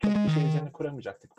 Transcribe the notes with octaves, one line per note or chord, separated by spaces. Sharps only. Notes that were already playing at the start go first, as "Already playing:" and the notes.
G#3
G#3
D#3